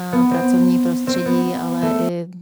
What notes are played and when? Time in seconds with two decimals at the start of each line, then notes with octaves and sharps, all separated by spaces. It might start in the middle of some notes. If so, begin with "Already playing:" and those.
0.12 B3
0.31 C4
1.07 C4
1.26 B3
1.82 A3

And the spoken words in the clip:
eh, pracovní prostředí, ale i